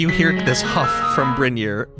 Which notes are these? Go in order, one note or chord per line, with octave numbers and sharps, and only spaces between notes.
F#3 B6
A#6
G#3
G#6
A#3 F#6
E6
D#6
B5